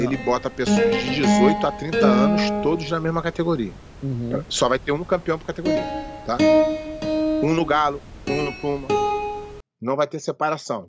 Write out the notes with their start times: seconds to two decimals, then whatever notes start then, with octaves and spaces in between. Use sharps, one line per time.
0.14 C4
0.67 G#3
0.76 A#3
0.92 C4
1.08 C4
1.23 G#3
1.93 A#3
2.01 G#3
5.65 D#4
5.77 C#4
6.39 D#4
7.02 D#4
8.27 F#4
8.90 G#4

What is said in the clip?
ele bota pessoas de 18 a 30 anos, todos na mesma categoria. Uhum. Só vai ter um campeão por categoria, tá? Um no Galo, um no Pluma. Não vai ter separação.